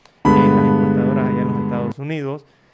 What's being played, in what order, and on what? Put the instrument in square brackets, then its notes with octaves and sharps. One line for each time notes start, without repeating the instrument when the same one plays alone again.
[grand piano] G2 D3 G#3 B3 B5